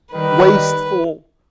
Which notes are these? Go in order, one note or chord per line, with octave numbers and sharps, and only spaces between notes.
D#3 G3 B4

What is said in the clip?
wasteful